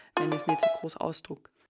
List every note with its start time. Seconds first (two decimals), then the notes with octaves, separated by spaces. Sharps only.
0.17 F4
0.32 D5
0.49 G#5
0.63 E5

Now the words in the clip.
wenn ich es nicht so groß ausdruck.